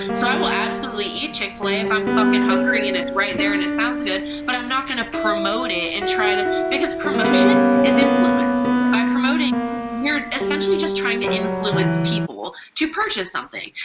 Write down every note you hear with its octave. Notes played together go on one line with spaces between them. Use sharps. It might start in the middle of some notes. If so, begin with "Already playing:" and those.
Already playing: G3
A#3
A#3
G3
G3
B3
C#4
D4
E4
F#4
F#4
E4
G3
A#3
B3
C#4
A#3
C#4
B3
A#3
B3
B3
A#3
G3
G3
F#3
E3